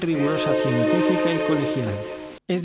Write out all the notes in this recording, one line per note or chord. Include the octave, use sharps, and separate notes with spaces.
D#4 F#4 A4 C5 D#5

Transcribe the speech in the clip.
rigurosa científica y colegial. Es